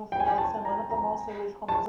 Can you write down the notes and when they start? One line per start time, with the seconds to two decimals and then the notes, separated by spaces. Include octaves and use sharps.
0.12 G5
0.20 G#5
0.28 G5
0.38 A5
0.65 A#5
0.91 A#5
1.68 A5